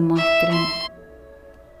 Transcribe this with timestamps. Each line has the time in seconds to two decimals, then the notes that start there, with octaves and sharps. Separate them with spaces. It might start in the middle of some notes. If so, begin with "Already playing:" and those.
0.16 E5
0.51 C6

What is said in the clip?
muestren.